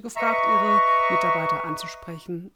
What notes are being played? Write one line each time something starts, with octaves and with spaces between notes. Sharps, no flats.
B4 D#5 E5 A#5 C#6